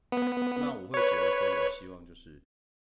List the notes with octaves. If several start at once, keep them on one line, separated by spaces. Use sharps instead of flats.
B3
B4 C#5